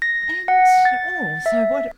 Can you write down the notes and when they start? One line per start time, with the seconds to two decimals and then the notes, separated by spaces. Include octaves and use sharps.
0.02 A#6
0.48 F#5
0.85 A6
1.46 E5